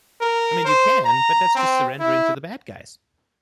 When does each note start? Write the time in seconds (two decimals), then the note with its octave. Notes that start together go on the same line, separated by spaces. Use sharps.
0.21 A#4
0.65 C5
1.05 A#5
1.55 C4
2.00 E4